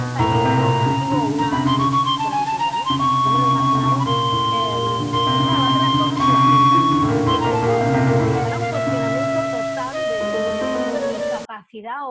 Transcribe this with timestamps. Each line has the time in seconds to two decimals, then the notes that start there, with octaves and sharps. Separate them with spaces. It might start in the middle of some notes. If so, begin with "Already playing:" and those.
Already playing: B2
0.19 A2 A#5
0.32 A#2
0.45 C3
0.59 A#2
0.86 C#3
1.12 D3
1.38 D3 A#5
1.52 C3 B5
1.65 C#3 C6
1.79 D3 C#6
1.92 C#6
2.05 C6
2.19 A5
2.32 G#5
2.46 A5
2.59 A#5
2.72 A#5
2.86 C#3 C6
2.99 C3 C#6
3.26 C3
3.34 C#3
3.42 C3
3.51 C#3
3.59 C3
3.67 C#3
3.75 C3
3.83 C#3
3.92 C3
3.99 B5
4.06 A#2 C6
4.32 A2
4.59 A#2
4.72 A#2
4.86 A#2
5.00 D3
5.13 A#2 C6
5.27 C3
5.40 C#3
5.53 C#3
5.67 C3
5.93 D3
6.16 C6
6.19 C3 C#6
6.28 C#3
6.34 C3
6.47 D3
6.74 E3
6.92 D3
7.02 A2
7.09 A#2
7.26 A2 C6
7.40 A#2 A#5
7.53 A5
7.62 A#2 F5
7.80 C3
7.87 C#3
7.94 C3
8.07 A#2
8.20 A2
8.33 A#2 F#5
8.47 F5
8.61 F5
8.73 E5
8.87 C#3
9.93 D#5
10.21 G#3
10.33 A3
10.47 A3
10.61 C4
10.75 B3
10.87 A#3
10.93 D5
11.00 C#5
11.13 D#5
11.19 D5